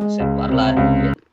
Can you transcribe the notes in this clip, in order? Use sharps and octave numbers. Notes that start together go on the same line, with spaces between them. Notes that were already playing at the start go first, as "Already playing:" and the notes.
Already playing: G#3
C#2
C3
C#2